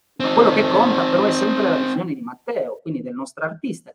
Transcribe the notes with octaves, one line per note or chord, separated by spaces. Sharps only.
C4 D#4